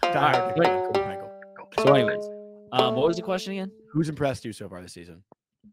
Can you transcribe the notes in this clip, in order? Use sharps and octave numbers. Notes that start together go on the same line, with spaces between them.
F3
F#3
F#3
G3
A3
G#3
A3